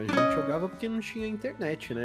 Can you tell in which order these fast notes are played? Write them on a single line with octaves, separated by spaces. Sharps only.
D4 C#4 D#5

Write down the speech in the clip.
A gente jogava porque não tinha internet, né?